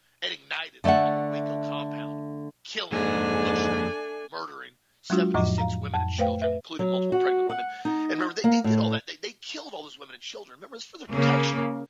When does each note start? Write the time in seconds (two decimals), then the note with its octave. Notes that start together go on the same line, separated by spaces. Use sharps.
0.84 D3 A3 D5 E5 F#5
2.92 F2 G#2 A3 A#3 D4 G#4 G#5
5.10 F#3 G#3 D4 F4 F#4
5.34 F2 A2 F3 D#5 C#6 D6
5.58 F5 A#5
5.94 F2 A5
6.18 A3 B4 C5 F5 G5
6.42 B4 E5
6.79 F#3
7.12 F#4
7.50 F#5
7.85 D#4
8.44 A#3
8.64 A2
11.12 C#3 A#3